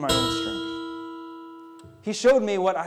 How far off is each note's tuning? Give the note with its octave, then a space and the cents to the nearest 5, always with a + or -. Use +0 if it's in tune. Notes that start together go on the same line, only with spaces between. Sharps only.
E4 +0 A#4 +0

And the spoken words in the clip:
my own strength. He showed me what I